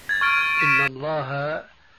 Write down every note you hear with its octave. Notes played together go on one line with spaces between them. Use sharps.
G#6 A6
C#6 F6 D7
B6 D7 E7